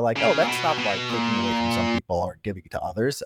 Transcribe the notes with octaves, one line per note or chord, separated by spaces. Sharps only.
C#3
A#2
B2
B2
A#2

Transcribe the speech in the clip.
like oh that's not like taking away from some people or giving to others.